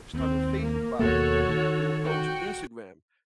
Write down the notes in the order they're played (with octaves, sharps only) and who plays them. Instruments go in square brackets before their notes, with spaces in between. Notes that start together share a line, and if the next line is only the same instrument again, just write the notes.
[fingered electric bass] D#2 [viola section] C4
[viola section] A#3
[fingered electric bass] D#2 B2 A#3 [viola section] F#4 A4 C#5
[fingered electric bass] D#3
[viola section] F#4 G5